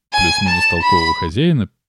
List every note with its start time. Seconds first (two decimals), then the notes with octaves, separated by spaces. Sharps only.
0.13 G#5
0.48 A5
0.82 B5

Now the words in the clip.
плюс-минус толкового хозяина,